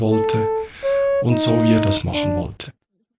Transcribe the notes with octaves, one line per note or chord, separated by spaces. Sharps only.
A4
C#5
D#4
D4